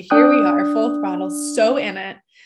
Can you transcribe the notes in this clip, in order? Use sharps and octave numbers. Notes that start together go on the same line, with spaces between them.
D4 G5 D#6 F#6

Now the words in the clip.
Here we are, full throttle, so in it,